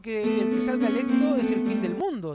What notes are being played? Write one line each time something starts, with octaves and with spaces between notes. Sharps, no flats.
A3 B3
B3 C#4
B3 C#4
A#3 C4
A3 B3
G3 A3